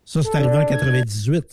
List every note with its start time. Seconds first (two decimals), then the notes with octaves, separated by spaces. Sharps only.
0.24 A4
0.40 D4
0.72 G#6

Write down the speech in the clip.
Ça, c'est arrivé en 98.